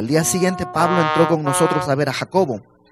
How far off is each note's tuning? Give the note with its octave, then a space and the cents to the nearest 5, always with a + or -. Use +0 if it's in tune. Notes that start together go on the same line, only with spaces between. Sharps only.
F#4 -45
D#3 -15
F#3 -35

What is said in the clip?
Al día siguiente Pablo entró con nosotros a ver a Jacobo.